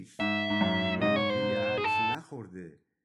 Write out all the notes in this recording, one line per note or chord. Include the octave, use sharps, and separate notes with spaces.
G#2 E5
G#2
F#2
G#2 D#5
C#5
C5
G#2
G#4
A4